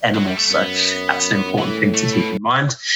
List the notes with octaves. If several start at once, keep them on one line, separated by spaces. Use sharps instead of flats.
F#3
G3
A3
F#2 B3
A2 E3
A3
B2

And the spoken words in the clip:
Animals. So that's an important thing to keep in mind.